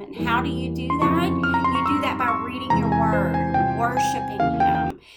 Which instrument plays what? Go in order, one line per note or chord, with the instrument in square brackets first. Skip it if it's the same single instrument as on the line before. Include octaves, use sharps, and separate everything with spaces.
[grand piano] E2 E3 G3 A#3
[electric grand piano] C6
[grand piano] F2 C#3 F3 C4 E4 [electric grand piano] C#6
[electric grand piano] F6
A#5
C6
C#6
[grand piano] G#2 G3 C4 [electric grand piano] E6
[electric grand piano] E6
C#6
[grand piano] E2 C3 E3 G#3 [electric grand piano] A#5
[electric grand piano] G#5
C5
G#5
[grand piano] C3 G3 C4 F4 [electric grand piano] G5
[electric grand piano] G#5
[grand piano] E2 C#3 E3 A#3 [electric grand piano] F5
[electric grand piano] G5
G5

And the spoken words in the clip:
And how do you do that? You do that by reading your word, worshiping Him,